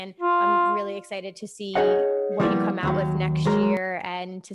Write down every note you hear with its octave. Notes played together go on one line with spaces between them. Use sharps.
F4
D#4 E4 G#4 C#5 D#5 F#5
F3 G3 A#3 B3 E4 D5
D#2 D#3 F#3
F#3 G#3 A#4